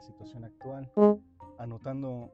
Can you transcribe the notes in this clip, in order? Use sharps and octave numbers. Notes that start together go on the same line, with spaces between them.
G#3